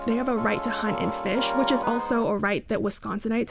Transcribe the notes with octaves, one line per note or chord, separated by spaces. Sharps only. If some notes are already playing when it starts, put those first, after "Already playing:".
Already playing: G#3 C#4 F4
G#3 C#4 F4 A4
G3 A#3 C#4 F4
G3 A#3 C#4 F4 A#4
G#3 B3 D#4 B4
C5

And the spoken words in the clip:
They have a right to hunt and fish, which is also a right that Wisconsinites